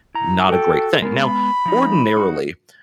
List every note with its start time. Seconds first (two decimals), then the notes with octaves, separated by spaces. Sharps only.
0.15 E4 A#5
0.49 F#4 A4 G5
1.02 G#3 B3 A#4
1.21 B5
1.66 F3 D#4
2.17 D#4 F#4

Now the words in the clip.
Not a great thing. Now, ordinarily,